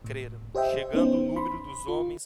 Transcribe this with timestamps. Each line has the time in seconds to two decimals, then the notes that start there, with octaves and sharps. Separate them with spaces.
0.04 A2
0.55 G4 C5 D#5 E5 G5
0.94 B3 C#4 D#4 C5
1.36 B5 C6
1.88 F4